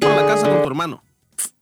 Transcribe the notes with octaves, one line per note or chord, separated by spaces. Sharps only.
D3 G#4
D3